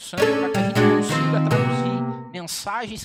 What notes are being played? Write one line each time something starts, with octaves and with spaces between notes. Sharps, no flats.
C#4 D4 A4
G3
G#3 D4 F#4
D#3 F3 C4
C3 A#3 B3